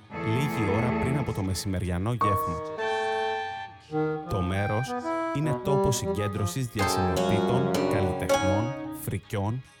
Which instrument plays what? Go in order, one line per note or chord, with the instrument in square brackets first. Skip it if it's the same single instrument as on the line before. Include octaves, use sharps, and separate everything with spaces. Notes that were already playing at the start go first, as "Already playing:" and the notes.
[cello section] E2 A3 G#4 A4
[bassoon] D#3 [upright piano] C#6
[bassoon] A3 [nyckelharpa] G5 A5
[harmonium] D#3
F3
G5
B3
E4
B2
G3
B2
G3
G#4
F3
[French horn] F#2 [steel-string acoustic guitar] A#3 A4 [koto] G#4 C5 [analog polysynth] G5 G#5
[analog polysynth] F3 G3 F5 [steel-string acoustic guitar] C#4 F#4
[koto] C#3 [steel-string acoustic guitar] G3 [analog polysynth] D4 F#4
[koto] C#4 [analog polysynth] D#4 [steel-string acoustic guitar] C#5 F#5 G#5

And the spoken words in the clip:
λίγη ώρα πριν από το μεσημεριανό γεύμα. Το μέρος είναι τόπο συγκέντρωσης διασημοτήτων, καλλιτεχνών, φρικιών,